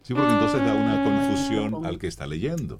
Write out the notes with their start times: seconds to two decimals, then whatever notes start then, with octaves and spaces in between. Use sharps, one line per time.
0.15 D4
0.58 C#4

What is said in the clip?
Sí, porque entonces da una confusión al que está leyendo.